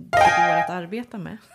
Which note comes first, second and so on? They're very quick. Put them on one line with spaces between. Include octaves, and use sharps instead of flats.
F5 D#5 G5 G#5